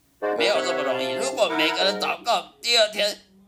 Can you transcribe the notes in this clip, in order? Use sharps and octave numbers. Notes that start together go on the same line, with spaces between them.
G#2 F#4 C5 D5
A#2 G4 A#4 B4
C3 C#5 E5 F#5
F5 A5
E4 A#4 F#5
G#2 A#4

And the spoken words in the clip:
没有这么容易。如果每个人祷告第二天